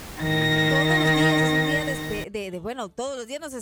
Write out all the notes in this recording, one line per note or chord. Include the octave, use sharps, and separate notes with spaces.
D#3 A#6